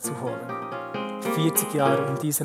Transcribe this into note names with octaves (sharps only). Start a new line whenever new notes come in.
A#2 F3
C#4 F4
D#4 G4
D#4
C#4 F4
G#3 C4
G3 A#3
G#3 C4
C4
A#2 G3 A#3 C#4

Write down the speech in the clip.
zu holen. 40 Jahre, um diese